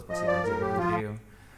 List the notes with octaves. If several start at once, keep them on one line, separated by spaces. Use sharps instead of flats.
F3 D#5
D5
A2 A#4
G4
F3 F4